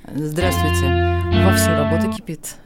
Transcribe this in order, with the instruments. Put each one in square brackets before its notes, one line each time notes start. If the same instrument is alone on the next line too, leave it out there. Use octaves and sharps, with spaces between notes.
[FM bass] F2 [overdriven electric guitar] F4
[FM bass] F#2 [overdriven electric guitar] A3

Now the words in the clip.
Здравствуйте. Вовсю работа кипит.